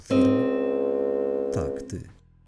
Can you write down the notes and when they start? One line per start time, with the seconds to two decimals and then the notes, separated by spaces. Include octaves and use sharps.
0.11 C#2 C4 D#5